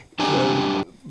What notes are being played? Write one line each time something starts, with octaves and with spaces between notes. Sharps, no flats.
F#2 C4 D4 G4 G#5 A#5